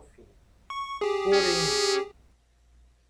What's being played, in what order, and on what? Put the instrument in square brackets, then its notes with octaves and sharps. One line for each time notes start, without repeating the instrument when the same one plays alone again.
[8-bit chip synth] C#6
G4 G#4
[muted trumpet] C#4